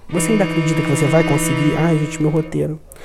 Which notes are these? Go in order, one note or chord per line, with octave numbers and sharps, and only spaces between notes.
E3 D#4